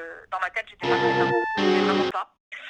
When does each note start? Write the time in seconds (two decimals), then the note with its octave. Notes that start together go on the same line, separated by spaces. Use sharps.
0.83 C2 C#3 F4 A#4 A5
1.58 F#3 G3 C4 D4 F#4 G#4